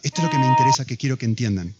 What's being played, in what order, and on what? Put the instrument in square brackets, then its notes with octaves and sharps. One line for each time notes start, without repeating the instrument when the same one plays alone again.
[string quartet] D#4